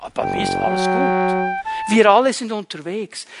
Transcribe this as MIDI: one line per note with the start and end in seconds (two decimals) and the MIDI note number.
0.22 0.63 30
0.22 1.60 79
0.66 1.51 54
1.65 1.94 81